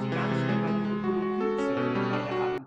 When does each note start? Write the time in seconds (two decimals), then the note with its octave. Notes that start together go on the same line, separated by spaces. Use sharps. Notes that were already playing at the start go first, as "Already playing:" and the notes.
Already playing: C3 G#3
0.12 E3
0.31 C3
0.49 G#3
0.67 G#3
0.85 G#3
1.04 F#4
1.22 F#4
1.40 A4
1.58 C#4
1.77 B2
1.95 G3
2.13 D4
2.31 F#4